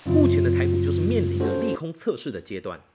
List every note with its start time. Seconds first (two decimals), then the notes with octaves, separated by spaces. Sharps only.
0.06 F#2 C#3 F#3 C4 F4
1.40 A3 C#4 F#4 A4 C5